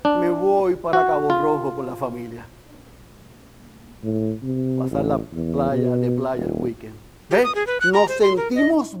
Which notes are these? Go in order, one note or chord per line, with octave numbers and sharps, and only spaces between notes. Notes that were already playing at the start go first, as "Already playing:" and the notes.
D4
F#4
F4
A2
C3
A1
E2
B2
D#1
G4
D#6
G#4
B4
F#6
A#5
C5
C6
A#4
D#5